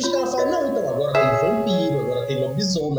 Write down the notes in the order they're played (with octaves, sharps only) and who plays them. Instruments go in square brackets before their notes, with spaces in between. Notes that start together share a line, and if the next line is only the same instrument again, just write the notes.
[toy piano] F4 F#4 C#5
[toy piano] F#4 A#4 D#5 [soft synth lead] C#5
[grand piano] G#4 [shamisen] E5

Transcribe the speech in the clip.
os caras falam: não, então agora tem vampiro, agora tem lobisomem,